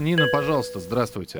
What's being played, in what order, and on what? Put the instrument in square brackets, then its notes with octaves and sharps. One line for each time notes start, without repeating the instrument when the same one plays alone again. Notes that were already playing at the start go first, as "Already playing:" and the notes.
[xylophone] B4 G#6 F#7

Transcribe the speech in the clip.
Нина, пожалуйста, здравствуйте.